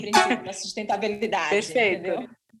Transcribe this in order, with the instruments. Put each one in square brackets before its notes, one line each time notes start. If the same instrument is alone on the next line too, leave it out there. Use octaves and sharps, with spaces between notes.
[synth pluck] F#4 E5 F#5 G#5 A5 D6